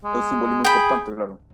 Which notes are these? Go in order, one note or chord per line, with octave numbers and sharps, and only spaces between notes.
G#3
G#4 G5 B5